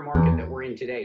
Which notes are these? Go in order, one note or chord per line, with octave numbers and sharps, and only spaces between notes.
E2